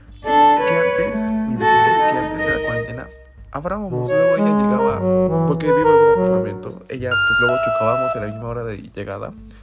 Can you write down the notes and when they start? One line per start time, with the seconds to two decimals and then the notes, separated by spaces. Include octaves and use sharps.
0.24 D4 A4
0.60 B4 C#5
1.11 A3
1.58 F#4 A4
1.99 D#4
2.38 A#4 D#5
3.90 B2
4.08 C#5
4.37 G#3
4.78 A#4
4.94 F#3
5.28 E3
5.65 B4
5.85 A#4
6.16 F#3
7.11 F6
7.49 E5